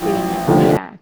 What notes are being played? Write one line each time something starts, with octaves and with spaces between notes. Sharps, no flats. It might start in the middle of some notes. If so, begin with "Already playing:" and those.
Already playing: A1 F3
F1 D#2 D3 F3 A3